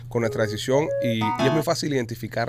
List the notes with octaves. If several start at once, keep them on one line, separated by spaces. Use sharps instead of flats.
G#4
D#5
C#5
B3 A#5
A3 F4 G#5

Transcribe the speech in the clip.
con nuestra decisión y, y es muy fácil identificar.